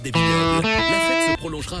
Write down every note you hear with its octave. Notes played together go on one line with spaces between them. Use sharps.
E3
A3
E4